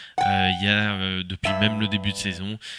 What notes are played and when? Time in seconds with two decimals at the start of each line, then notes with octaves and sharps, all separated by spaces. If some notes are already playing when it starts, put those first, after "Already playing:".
0.18 F#5 G5
1.45 G2 E5